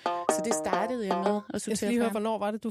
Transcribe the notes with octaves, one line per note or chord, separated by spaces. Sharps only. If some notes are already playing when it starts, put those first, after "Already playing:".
F3
D#3
D#3
F3
F3
G#3